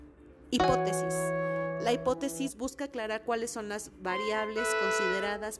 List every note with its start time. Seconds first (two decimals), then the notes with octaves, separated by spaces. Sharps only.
0.60 E3 F#4 C#5 G#5
4.09 C5 C6
4.57 A4 B4 E5